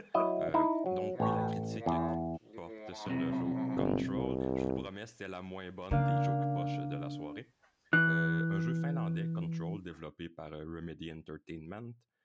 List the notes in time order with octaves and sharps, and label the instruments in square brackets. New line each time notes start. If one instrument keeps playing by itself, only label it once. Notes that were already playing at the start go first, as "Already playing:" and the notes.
[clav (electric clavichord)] F#3 E4 D#5 E5
D#4 E4
F#3
A1 C#5
E2
[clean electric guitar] B1 C3
[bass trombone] G1
C2
[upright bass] C#3 [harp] A#3 D4 F5
[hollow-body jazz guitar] E3 [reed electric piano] F#6